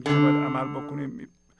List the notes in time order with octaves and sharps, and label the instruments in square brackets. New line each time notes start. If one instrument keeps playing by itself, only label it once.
[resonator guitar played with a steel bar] D3